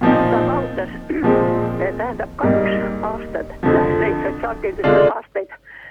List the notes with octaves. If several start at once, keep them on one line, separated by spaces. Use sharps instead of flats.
A#2 F3 C4 D#4
A#2 F3 G#3 C4
G#2 G3 A#3 D#4
F2 D3 F3
D3 G#3 D4 F4